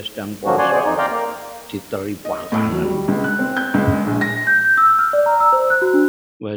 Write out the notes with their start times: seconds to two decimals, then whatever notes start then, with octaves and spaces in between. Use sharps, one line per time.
0.45 D3 F3 F#3 A#3 C#4 F#4
0.58 C#5 D5 F#5 G#5 C6
0.72 G#4 C5 D5
0.85 F2 D#4
0.98 D5 F5 G5 A#5 C6
1.10 A#3
2.25 D#5
2.52 A2
2.71 F#3
2.84 G3
3.08 C#2
3.24 F#6
3.39 C4
3.57 G6
3.74 C#2
3.92 G#3
4.06 A#1
4.21 A#6
4.47 G6
4.65 G6
4.77 E6
4.99 F6
5.13 D5
5.26 A#5
5.40 E6
5.53 C5
5.70 F#6
5.82 F#4
5.94 D4